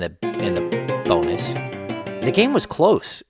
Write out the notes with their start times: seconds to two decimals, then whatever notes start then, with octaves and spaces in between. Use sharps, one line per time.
0.22 G#3 F4
0.34 F4
0.39 F3 G4
0.56 F2 G#4
0.72 C3 A#4
0.88 G#3 C5
1.05 F3 G#4
1.22 E2 G#4
1.34 G4
1.39 C3
1.45 F4
1.55 G3 G4
1.72 G2
1.89 G2 E4
2.06 G3
2.22 G#2 F4
2.39 G#3 G4